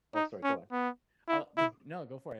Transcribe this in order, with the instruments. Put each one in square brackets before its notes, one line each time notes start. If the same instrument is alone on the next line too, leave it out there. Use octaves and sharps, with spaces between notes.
[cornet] D#4
C#4
B3
E4
E4